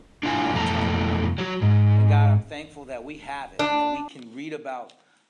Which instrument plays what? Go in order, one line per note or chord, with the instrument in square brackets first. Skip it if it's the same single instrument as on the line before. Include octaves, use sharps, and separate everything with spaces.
[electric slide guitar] D4 E4 F4 F5 G#5
F2 B2 E3 A3 A5 A#5
F#3 F#4
G#2
[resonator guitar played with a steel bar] D4